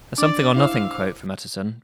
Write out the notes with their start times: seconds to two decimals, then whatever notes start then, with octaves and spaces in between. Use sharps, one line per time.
0.18 D4 D5 D6
0.56 E4 C5 F5 E6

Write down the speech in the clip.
A something or nothing quote from Utterson.